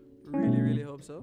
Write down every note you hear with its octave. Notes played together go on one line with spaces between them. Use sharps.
B2 G3 A3 C#4